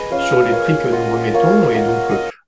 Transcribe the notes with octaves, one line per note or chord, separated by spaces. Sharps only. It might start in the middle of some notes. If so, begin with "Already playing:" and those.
Already playing: G#4 B4 D#5
C#4 F4 C#5 F5
B4 D#5
A#3 C#5 F5
F4 D#5 F#5
A#3 C#5 F5
F4 D#5 F#5
D#5